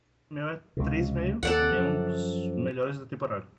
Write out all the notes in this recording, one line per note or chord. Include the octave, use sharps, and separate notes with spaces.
C#2 C3
D#2 A4 D5 F#5
F#2 F3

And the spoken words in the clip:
Meu é 3,5, também é um dos melhores da temporada.